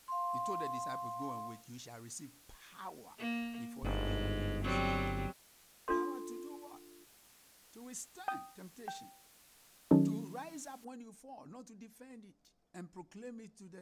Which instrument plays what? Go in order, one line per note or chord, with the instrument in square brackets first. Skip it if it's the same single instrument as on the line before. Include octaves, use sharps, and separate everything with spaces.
[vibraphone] F5 C6
[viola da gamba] A#3
[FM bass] G1 [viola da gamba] G#2
[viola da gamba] F#3 G3 C4
[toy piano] D4 F4 A4 C6
[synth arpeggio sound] G5 D#6
G5
D#3 F#3 C#4 D#4 A4